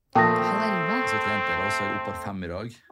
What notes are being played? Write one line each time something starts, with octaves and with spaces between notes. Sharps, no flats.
A#2 F3 A3 C4 G5 D#6 A#6